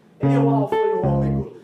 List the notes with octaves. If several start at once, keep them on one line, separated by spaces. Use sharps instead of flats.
C#3
A4
C#2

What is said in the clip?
Ele é o alfa e o ômega.